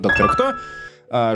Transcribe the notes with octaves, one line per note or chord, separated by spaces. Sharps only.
G#6
E7
D6
E6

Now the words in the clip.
Доктора Кто, э,